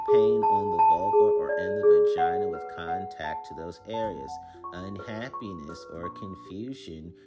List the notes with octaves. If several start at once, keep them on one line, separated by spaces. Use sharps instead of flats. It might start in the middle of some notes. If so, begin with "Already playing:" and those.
Already playing: A5
G#4
A5
A5
G#4
D5
G#4
F#5
B4
F#5
A5
B4
A5
F#5
C#6
B4
C#6
B4
C#6